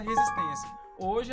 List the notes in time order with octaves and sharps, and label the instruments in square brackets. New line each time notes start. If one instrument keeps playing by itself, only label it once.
[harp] C#6
G#5
D6
C#6